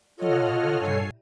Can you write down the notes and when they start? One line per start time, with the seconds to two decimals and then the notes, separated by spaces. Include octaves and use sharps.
0.16 F4 A4 C#5 D#5 F#5 F6
0.78 G2 A4 C#5 G#5 C7